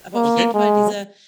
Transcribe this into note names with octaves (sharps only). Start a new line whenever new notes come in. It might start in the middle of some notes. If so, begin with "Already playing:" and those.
A#3
G#3